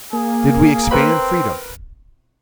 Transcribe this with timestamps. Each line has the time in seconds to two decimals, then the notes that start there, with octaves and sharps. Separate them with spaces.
0.13 A#3 G#4
0.91 C4 A#4 B4 B5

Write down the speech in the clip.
Did we expand freedom?